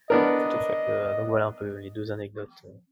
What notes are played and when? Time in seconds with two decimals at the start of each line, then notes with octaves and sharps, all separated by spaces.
0.10 B3 D4 A#4 D#5